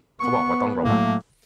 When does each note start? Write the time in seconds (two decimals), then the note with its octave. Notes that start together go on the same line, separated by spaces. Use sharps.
0.20 B3 C#6
0.85 A2 F#3 A3 A#3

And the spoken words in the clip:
เขาบอกว่าต้องระวัง